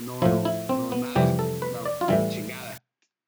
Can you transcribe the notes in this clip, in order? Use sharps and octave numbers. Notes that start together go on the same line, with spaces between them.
A2 F3 E4
E4
C4
B3
F2 C3 E3 G3 G4
A4
B4
D5
F4
A2 E3 G3 E4